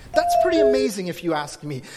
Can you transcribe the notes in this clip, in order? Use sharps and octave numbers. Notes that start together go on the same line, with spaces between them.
F5
E5
G#4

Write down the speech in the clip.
That's pretty amazing if you ask me.